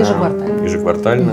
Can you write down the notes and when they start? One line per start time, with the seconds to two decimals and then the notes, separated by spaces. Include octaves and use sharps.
0.12 F3
0.16 G3
0.47 G#3